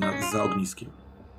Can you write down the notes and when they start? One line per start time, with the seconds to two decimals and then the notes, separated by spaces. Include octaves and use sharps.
0.02 D#4
0.12 C#4
0.22 F4
0.32 G#4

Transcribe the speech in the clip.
za, ogniskiem.